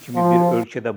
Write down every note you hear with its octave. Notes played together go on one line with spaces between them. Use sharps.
F3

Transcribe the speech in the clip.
kimi bir ölkədə